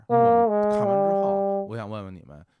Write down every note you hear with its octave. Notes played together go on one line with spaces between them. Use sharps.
A#3
G#3
G3